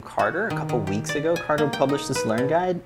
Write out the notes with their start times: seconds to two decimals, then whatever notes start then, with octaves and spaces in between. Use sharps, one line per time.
0.19 F#4
0.50 D#3
0.69 D#3
0.87 G4
1.09 D5
1.36 G#5
1.58 A#3
1.73 G5
1.89 D#4
2.15 B4
2.38 B2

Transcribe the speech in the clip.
Carter. A couple weeks ago, Carter published this Learn Guide.